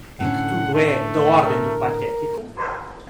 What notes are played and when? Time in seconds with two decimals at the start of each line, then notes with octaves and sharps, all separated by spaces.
0.20 A2 D3 C#4 F#5
0.74 A3
1.44 A#4